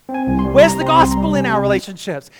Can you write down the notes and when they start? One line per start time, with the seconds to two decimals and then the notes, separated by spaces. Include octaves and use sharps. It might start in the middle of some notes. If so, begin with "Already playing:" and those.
0.09 C4
0.14 G#5
0.27 C2
0.39 C6
0.45 G3
0.63 C3 A#5
0.81 C4
0.86 C6
0.99 C2
1.11 A#5
1.17 G3
1.35 C3 G#5
1.52 C4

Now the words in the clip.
Where's the gospel in our relationships?